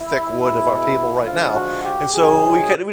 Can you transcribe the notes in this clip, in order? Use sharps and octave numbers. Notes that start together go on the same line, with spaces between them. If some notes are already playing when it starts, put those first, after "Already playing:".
Already playing: E4
B2 G#3
D3 F3 G#3 F4
F#4
G4
C3 D#3 F#3 G#4